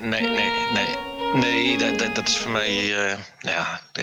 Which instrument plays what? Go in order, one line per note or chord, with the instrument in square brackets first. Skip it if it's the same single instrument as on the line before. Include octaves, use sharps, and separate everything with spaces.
[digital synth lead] A#3 [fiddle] A#4
[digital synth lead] B3
B3
C#4
[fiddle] A#4
[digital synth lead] C#4 [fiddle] G#4
[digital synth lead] A#3
G#3
A#3
A#3
A#3
G#3
G#3
B3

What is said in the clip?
Nee, nee, nee, nee. Nee, dat, dat, dat, is voor mij. Uh, ja,